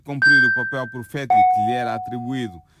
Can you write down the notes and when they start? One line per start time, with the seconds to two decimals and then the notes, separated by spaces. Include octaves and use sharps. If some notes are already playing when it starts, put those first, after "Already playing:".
0.22 G6
1.30 F#5